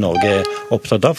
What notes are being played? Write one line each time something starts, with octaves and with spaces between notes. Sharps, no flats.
G5
D#5
G#4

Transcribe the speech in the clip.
Norge er opptatt av.